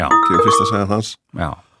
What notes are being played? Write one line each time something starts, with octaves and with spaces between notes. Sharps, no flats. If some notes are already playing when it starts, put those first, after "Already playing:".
E4 D#6
E6
A#4 D#6
C#6
D6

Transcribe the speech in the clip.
kemur fyrsta sagan hans já.